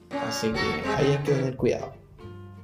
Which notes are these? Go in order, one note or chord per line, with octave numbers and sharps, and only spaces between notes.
A#2 C#4
A#3 F#4 A4
G3 G#3 C4
D3
D#3